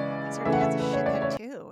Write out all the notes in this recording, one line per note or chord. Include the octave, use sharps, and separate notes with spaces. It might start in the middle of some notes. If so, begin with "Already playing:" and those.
Already playing: C#3 E3 G#3 D5
C#3 E3 A3 E5
F#5
E5
B4
C#5
D5
C#5